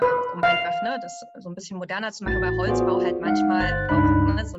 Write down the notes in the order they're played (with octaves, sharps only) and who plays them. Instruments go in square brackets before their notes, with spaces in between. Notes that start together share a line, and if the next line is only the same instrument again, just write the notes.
[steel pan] B4
F5
[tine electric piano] A1 A2 F#4 A6
B3 F4 F#4 G#4 C5 D5
G#3 D#4 F5 F#5
G1 C5 F#6 A6
C#2 G2 D4 D#4 B5 F#6